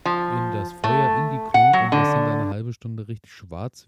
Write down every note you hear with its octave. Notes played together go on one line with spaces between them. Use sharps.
F3
A3
F#5
F#3
D3